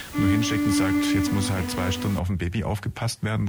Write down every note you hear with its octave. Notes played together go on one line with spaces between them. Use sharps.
D4
D4
B3
B3